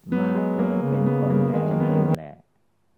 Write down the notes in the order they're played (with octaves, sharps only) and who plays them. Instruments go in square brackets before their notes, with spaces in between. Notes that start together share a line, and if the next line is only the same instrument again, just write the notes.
[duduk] F#3 [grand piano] B3
[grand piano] G#3
A#3
[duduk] C#3
[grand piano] B3
A#3
[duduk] D#3 [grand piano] G#3
[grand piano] A#3
B3
C#4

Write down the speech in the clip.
มาเกิดเป็นคนแล้วนั่นแหละ